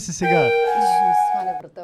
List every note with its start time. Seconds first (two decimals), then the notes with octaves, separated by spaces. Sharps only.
0.23 A#4 G5
0.66 F#5 G#5